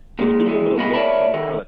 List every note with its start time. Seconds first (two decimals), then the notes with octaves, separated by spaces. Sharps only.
0.19 A#2 G#3
0.44 E2 E3 G#3
0.77 C2 B3 A#4 D#5 F5 B5
0.94 A#4 C#5 D5 E5 A5 B5
1.34 D#3 A4 A#4